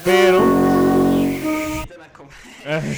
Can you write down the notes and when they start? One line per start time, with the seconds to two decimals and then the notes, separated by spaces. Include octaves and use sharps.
0.06 F#4
0.38 F#1
1.41 D#4